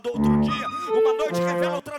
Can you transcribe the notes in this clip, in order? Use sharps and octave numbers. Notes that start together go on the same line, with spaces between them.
D2
D#6
A4
F3